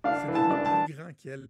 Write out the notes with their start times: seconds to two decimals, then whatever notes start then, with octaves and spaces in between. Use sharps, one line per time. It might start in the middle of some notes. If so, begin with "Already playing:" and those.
0.04 D4 F5
0.28 E3
0.35 A5
0.51 D4
0.66 A5